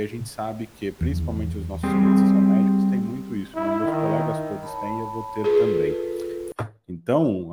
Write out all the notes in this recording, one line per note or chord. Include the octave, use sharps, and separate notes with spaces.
E2
G3 C4 G4 G#4
E4
D#3
C#5 A5 B5
F4 G#4 A4 B4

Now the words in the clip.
a gente sabe que, principalmente os nossos clientes que são médicos, tem muito isso. Não, meus colegas todos têm e eu vou ter também. Então,